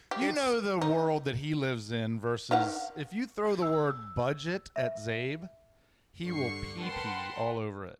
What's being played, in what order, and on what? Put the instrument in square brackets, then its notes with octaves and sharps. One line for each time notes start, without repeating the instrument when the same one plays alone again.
[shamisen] G4
D#4
D#3 F5 F#5
[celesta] E6
E5
[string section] G2 D3 C#6 C7
A#4 B4 F#5 G5 A5 C6